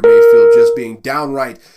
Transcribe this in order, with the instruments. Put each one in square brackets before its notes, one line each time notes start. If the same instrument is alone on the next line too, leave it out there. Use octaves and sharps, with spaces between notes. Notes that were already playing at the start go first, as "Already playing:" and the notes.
[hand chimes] A#4